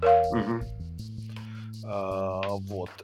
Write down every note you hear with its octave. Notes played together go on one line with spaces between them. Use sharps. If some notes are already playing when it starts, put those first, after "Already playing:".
A#4 C#5 F5